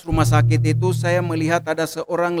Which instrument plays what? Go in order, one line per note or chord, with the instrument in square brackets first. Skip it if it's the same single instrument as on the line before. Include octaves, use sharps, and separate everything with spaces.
[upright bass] A#2 D#3